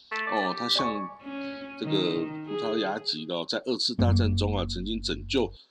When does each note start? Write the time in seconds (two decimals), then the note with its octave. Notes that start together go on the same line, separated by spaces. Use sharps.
0.11 A3
0.27 D5
0.41 G4
0.75 D5 G#5 C#6
1.23 C#4
1.83 D#3
2.47 G#4
3.99 F#1 F#2 A#3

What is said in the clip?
哦，它像这个葡萄牙籍的，在二次大战中啊，曾经拯救